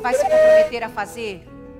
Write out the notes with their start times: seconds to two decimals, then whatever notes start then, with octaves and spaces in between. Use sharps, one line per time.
0.12 C5
0.18 D5
0.24 G5
0.29 D#5